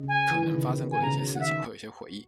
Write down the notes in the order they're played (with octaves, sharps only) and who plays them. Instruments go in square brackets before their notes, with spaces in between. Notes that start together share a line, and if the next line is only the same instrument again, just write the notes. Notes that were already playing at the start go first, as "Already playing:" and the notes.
Already playing: [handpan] C#3
[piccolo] G#5
[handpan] E3
D#3
C#3
B2
[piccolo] G#5
[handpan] B2
[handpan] C#3 [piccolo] A#5
[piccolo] F#5
[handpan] D#3 [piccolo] E5